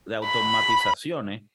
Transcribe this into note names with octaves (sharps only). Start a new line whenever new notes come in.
B5